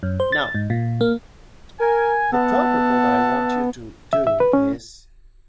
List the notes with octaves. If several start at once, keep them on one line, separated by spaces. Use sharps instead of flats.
F#2
C5
A6
G#2
A#2
A#3
A#4 G#5
B3 E5 F#5 A5
E5
E5
B4
C#4